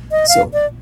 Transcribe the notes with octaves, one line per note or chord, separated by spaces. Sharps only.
D#5
F5
D5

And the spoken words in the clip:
So